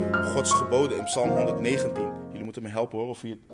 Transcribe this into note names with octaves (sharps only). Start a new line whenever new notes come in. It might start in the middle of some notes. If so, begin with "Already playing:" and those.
Already playing: F#2 F3 G#3
F6
C#6
F5
F#5
F2 C3 D#3 A#3 F5
D#5
C#5
C5
G#4